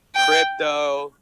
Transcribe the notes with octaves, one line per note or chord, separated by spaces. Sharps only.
G5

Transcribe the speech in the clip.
crypto.